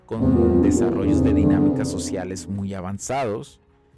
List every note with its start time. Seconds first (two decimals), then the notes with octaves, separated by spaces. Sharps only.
0.20 E2 C3
0.35 A#2
0.48 F2
0.62 G2
0.75 A#2
0.88 E3
1.03 E2 D3
1.15 C3
1.30 D3
1.43 E2 D3
1.57 D3
1.70 C3